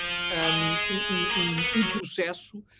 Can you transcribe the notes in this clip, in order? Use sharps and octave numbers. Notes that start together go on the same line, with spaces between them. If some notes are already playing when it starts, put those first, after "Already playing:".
Already playing: F3
G#3
A#3
B3
A#3
F#3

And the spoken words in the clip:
um, o, o, o, processo